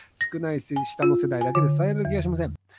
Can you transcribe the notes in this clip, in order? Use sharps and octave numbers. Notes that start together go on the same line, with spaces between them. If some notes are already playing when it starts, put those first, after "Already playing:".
A#6
G#5
F4
G#5
D3
E2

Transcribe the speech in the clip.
少ない下の世代だけで支える気がしません。